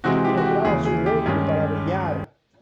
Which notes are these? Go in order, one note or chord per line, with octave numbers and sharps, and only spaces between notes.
C3 E3 G#3 C4 F#4
G4
F#4
G4
D#2 C#3 E3 G#4
G#4
G4
G2 D#3 G#3 C#4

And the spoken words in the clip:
Y nos trajo a su reino para brillar.